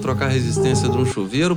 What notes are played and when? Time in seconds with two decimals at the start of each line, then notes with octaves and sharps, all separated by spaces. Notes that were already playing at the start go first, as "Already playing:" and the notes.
Already playing: G#3 G#4
0.09 G2
0.26 G2
0.41 D#3
0.56 G#3 G4
0.72 G2 G#4
0.88 G#4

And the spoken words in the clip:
trocar a resistência de um chuveiro,